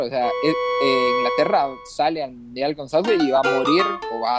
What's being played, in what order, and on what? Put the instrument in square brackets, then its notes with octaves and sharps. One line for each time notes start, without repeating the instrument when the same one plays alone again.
[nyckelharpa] B4 C#6
[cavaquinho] D#4 F4
F#5
G4 B4 F5
D6 D#6
F4 C#6 D#6
A4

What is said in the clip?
O sea, eh, Inglaterra sale al Mundial con Southgate y va a morir o va